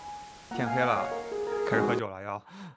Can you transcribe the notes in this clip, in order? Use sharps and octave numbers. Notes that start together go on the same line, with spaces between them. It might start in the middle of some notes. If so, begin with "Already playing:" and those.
Already playing: G#5 B5
A#3 F4 F#5 A#5
F5 G#5
D#5 F#5
C#5 F5
A#4
G#4
A#4
G#4
G#3 B3 D#4 F#4 G#4